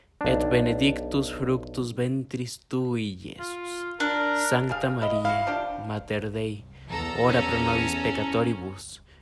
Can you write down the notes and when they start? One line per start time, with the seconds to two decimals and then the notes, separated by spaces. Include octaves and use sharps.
0.21 B1 D4
3.40 F4
4.00 D4 A#4
4.70 G3 G#4 F5
5.02 E4 D#5
5.25 E4 F#4 F5
5.47 F3 D4 G4
6.89 E2 A4 A#5
7.29 C#4